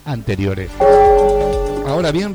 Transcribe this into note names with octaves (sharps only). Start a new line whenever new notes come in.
G#4 C#5 G5